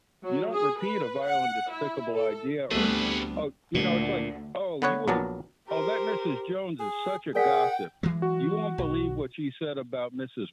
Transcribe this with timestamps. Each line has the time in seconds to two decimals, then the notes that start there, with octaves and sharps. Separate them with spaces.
0.23 F#3
0.52 G#4
0.80 B4
1.25 F#5
1.71 E4
2.13 A4
2.71 D2 G3 A3 B3 C4 D4 G#4 B4
3.75 D2 A#2 D3 D4
4.82 D3 B3 B4 C#5 F#5
5.08 A#1 F#3 B3 A#4 D5 A5
5.67 G4 A#4 C5
6.79 G#4
7.35 G#4 A#4 D5 F#5 G5 B6
8.03 E3 F#3 G#3
8.22 F#4
8.78 B1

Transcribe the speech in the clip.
you don't repeat a vile and despicable idea, or oh, you know, it's like oh, you wouldn't. Oh, that Mrs. Jones is such a gossip. You won't believe what she said about Mrs.